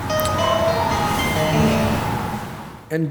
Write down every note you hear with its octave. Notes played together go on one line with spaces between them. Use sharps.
D#5
E4
A#4
G#4
C6
D#3
A3
G3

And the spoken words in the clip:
And